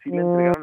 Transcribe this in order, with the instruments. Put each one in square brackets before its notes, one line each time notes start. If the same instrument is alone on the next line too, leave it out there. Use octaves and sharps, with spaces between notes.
[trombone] F3